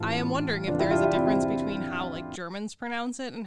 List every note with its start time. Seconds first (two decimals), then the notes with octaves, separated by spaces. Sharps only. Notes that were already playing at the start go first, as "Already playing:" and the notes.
Already playing: A1 A2 E3 F4 A4
0.68 F1 E2 D3 D4 F4
0.79 E4 G4
0.91 D4 F4
1.03 E4 G4
1.14 C4 E4
1.26 C4 E4